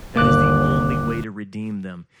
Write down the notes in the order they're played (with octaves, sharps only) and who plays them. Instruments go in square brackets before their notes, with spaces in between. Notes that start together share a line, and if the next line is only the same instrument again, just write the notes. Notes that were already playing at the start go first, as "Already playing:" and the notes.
[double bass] G1 D#2 [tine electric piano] A#3 D6 F#6